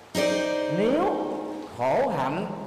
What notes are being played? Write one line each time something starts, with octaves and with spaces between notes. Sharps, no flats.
D#4 G#4 C5 D5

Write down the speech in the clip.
nếu khổ hạnh